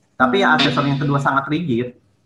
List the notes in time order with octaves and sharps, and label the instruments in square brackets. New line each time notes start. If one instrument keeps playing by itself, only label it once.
[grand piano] B3
[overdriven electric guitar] C#3